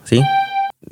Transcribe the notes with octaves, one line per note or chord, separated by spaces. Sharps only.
G5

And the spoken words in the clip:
¿sí?